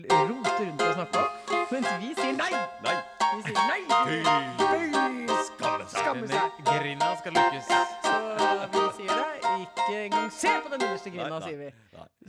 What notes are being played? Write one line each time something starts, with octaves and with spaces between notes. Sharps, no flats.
G4 C5 F5 A#5
F4 G#4 C5 F5
F4 G#4 C5 F5
F4 G#4 C#5
F4 G#4 C#5
G4 C5 F5 G#5
G4 C5 F5 G#5
C5 F5 G#5
C5 F5 G#5
C#5 G5 A#5 C#6
C#5 G5 A#5 C#6
A#4 F5 C6 D#6
A#4 F5 C6 D#6
D#4 G4 C#5 G5
D#4 G4 C#5 G5
D#4 G4 C5 D#5
D#4 G4 C5 D#5
G4 A#4 F5 A#5
G4 A#4 F5 A#5
D#4 A#4 F5
D#4 A#4 F5
F4 C5 G5 A#5
F4 C5 G5 A#5
D#4 G4 C5 G5
D#4 G4 C5 G5
D#4 G4 A#4 D#5
D#4 G4 A#4 D#5
C5 F5 A#5
C5 F5 A#5
D#4 A#4 F5
D#4 A#4 F5
G4 C5 F5 G#5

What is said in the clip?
rote rundt i og snakke om. Mens vi sier nei! Nei! Vi sier nei, sier vi. Skamme seg! Skamme seg. Ja. grinda skal lukkes. Ja, så vi sier det. Ikke engang se på den innerste grinda, Nei, nei, sier vi.